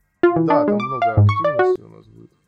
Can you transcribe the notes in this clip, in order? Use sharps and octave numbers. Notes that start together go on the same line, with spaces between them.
F4
E3
D4
G#3
D6
F5
G#2
C#6
D5
F#4